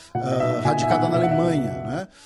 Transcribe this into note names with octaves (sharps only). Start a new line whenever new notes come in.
A#2 F#5
D#5
B1 E5
A#2 G#5
E5
B1 F#5
B2 E5
F#5
E5
C#2
B2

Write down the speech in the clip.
uh, radicada na Alemanha, né,